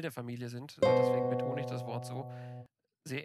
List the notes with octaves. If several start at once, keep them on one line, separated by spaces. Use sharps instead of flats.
B2 C5